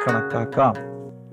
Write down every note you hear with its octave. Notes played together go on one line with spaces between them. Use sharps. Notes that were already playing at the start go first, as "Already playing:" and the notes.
Already playing: G#4 A#4
C#3 F#4
C#3
C#3
C#3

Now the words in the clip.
കണക്കാക്കാം.